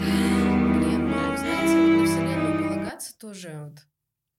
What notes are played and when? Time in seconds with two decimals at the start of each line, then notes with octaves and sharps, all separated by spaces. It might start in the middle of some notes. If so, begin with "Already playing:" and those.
Already playing: E2 D#3 G3
0.24 B3
1.06 C#4
1.47 G2 E3 G3 E4
2.30 D#4